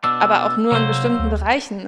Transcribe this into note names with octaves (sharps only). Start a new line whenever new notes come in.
B2 D4 E6
C3 F#3 A#3 C5
D2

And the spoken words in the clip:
aber auch nur in bestimmten Bereichen.